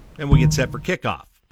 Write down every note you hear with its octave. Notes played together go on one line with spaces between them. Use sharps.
D#3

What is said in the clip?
then we get set for kickoff.